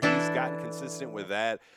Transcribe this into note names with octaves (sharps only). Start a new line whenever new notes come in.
E3 D4 E4 A4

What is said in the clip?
He's gotten consistent with that.